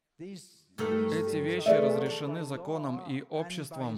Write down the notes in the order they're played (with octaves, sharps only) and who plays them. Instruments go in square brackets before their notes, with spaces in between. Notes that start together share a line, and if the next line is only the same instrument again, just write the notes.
[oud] G2 D#3 A3
[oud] A3 B3 [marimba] G#4 D5 E5
[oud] D4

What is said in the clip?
Эти вещи разрешены законом и обществом.